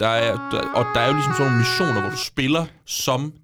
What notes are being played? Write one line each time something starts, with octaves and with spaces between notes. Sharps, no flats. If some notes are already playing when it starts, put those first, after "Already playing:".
C#4
G#4
F#4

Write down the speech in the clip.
Der er, der, og der er jo ligesom sådan nogle missioner, hvor du spiller som